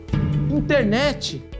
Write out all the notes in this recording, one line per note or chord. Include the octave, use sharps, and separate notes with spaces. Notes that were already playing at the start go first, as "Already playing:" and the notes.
D#1 D3 E3 G3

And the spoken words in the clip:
Internet